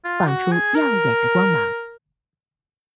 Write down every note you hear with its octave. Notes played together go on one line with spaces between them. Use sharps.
F4
F#4
G#4
A#4